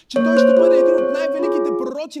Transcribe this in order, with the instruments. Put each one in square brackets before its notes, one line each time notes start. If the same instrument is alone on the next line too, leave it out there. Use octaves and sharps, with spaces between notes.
[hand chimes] A#3 C#5
C5
F4 G#4 C5
C#5
C4 C#5
F4 G#4